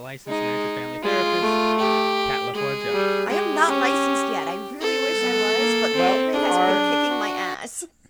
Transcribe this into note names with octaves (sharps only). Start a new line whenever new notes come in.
G#3 D#4
G#3 F4
A3
G4
G#3 G#4
G3
G#3 G4
C#4
C4 A4
B3
A#3
C4
D4 G#4
F#4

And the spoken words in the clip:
licensed marriage and family therapist, Kat LaForgia. I am not licensed yet. I really wish I was, but Well, COVID has our- been kicking my ass.